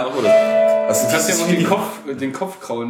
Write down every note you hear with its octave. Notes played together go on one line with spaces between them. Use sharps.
A3 B4 D5 E5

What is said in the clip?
dann machen wir das. Also Du kannst ja dieses auch den Kopf, den Kopf kraulen.